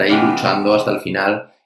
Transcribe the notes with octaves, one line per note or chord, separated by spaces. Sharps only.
C#3 E3 G#3 B3 G4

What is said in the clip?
ahí luchando hasta el final